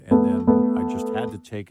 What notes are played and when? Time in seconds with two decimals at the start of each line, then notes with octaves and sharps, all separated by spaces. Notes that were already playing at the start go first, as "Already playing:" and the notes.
0.11 A3 B3
0.47 A3 B3